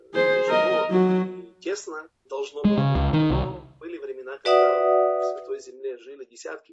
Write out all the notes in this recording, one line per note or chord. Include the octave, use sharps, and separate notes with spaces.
G#4 C5
A#4 D#5
F#3 F#4
G#3
C#3
C#2
D#3
C2
F#4 B4 D5 E5 F#5 D#6